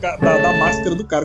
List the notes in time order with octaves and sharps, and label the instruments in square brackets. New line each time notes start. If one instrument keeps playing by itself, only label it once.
[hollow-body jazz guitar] C#3 G#3 A3 [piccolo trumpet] A5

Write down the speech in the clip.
da, da máscara do cara.